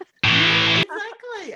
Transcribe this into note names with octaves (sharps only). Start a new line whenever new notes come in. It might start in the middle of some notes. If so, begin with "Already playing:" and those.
A2 E3